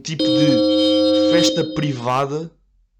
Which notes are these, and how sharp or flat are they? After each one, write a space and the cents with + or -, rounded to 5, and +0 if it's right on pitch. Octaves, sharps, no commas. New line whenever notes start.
D#4 +0 C5 +0